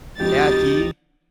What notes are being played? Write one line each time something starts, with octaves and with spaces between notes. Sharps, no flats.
C#2 F3 C4 D#4 F#4 G4 A6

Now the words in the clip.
he aquí,